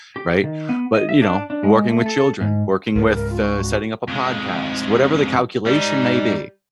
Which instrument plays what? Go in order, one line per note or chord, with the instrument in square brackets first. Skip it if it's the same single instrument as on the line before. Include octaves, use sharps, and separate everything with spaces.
[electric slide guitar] G4
D#3
B3
D#5
E5
D4
D4
G#3
A3
A4
G#2
[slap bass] C#2 G#2 G3 [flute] A#4
[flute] A#4
F4
C#6
F#4
[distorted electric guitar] F2 G#3
[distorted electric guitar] G#2 D#4 [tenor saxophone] G3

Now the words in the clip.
right. But you know, working with children, working with uh, setting up a podcast, whatever the calculation may be.